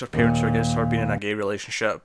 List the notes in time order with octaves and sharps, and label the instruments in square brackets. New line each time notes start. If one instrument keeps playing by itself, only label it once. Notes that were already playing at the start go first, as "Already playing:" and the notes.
[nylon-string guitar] D#2 A#2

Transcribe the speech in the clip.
her parents are against her being in a gay relationship.